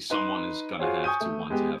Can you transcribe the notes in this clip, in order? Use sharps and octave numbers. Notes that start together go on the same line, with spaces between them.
D#4 B4 C6 D#7
F4 F#4 G#4 C5 C#5
G#5 C#6 D#6 G6 D#7
A3
G#3 B3 G4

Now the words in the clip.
someone is gonna have to want to have